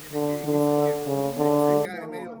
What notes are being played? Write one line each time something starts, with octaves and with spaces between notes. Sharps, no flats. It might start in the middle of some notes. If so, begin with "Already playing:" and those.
D3
D3
C#3
D3